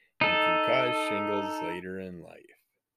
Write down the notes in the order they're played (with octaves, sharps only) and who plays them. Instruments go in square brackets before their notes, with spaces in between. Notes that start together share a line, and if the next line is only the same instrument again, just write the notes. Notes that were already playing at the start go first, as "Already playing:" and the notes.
[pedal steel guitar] D#4 A4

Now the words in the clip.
and can cause shingles later in life.